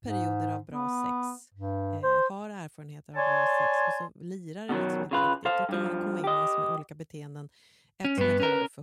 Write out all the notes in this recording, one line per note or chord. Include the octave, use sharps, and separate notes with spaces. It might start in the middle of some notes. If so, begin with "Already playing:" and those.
G#2
B3
G2
C5
C#5 D5 G#5 A5 C6
B2 D3 D#3 F#3
C#3 F4 B4
A4 C5 F5
G2 F3
G4 D#5
C#4
G2 B3 B4
C#4 A#4